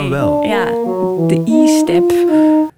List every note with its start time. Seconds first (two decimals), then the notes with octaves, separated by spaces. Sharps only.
0.20 D4
0.50 A#3
0.86 F#3
1.17 E3
1.50 D#4
1.86 F4
2.29 D#4